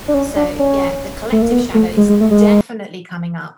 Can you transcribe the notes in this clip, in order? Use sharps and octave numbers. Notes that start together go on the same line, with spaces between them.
D4
C#4
D4
C#4
A3
A#3
B3
A3
G#3
G#3
A3
G#3